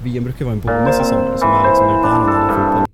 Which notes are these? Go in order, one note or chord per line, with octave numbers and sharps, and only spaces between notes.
A#2
C5
C4
E3
C5
D4
A4
G2